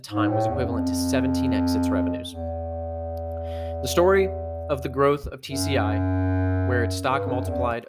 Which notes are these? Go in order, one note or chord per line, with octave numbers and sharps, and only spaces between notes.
G#2
A2
E2
F#2
F2
E2
F#2
G2
F#2
E2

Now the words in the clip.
time was equivalent to 17x its revenues. The story of the growth of TCI, where its stock multiplied